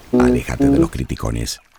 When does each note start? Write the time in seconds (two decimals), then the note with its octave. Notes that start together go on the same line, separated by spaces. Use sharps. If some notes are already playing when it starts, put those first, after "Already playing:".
0.13 B2
0.60 C#3
0.77 E3